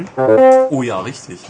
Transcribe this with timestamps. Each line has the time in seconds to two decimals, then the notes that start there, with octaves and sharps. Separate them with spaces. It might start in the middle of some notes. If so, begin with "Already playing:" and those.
0.18 C3
0.28 A2
0.38 C4